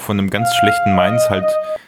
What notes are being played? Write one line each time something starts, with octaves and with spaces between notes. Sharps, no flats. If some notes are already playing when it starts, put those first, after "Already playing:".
F5
D#5
D#5